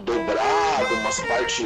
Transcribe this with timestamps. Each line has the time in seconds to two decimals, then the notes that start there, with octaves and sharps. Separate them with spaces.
0.11 E4
0.41 G#4
0.78 C5
1.25 A#4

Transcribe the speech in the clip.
dobrado, umas partes